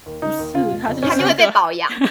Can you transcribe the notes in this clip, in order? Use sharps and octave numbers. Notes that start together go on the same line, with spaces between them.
D#2
C#3 D#4
D#2
C#3 F4
F1
F2 C#3
F1 C#4
C4
C#3 C#4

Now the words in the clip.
不是，它是它就会被保养，